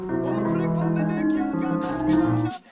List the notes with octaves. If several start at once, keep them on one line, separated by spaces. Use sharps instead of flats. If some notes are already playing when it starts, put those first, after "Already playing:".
Already playing: F#3
C3 E4
G#3 E4
F#4
E3 F4
E3
G#3 E4
G#3 D4
C#4 D#4
C#4
F3
F3
C2 D4
D#4
F3
E4
A#2